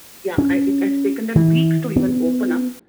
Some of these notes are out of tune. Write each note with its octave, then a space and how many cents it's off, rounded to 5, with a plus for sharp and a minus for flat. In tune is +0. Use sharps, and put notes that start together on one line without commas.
C#4 +10
E3 -25
B3 +30